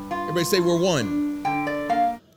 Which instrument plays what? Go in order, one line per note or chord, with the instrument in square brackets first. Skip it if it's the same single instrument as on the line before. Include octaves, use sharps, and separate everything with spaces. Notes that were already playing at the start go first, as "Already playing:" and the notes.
Already playing: [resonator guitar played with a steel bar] G2
F4
G2
D4
D3 G5
D5
A#3 F5